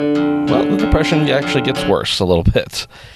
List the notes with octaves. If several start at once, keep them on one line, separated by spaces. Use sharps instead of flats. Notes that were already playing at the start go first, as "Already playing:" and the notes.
Already playing: D3
F2
D3 F#3
F2
D3 F#3
F2
D3 F#3